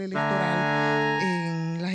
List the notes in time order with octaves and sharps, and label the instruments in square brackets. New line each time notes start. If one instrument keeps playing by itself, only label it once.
[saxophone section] D3 A3 [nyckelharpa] G#5 A#5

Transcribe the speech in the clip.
Electoral en las